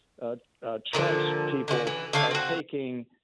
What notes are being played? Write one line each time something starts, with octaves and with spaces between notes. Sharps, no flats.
A#2 D3 E3 F3
D3 C#4 F4 F#4
E3
D3 A3 F5 G#5
C4 F#4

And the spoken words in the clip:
uh, uh, Trump's people are taking